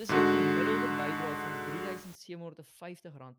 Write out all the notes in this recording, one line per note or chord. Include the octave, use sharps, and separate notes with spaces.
G#2 D3 F#4